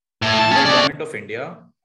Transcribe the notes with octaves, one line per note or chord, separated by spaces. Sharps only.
A2
A5
C#4 G#4
F#4 D5